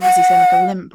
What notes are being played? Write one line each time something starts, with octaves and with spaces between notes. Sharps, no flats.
F#5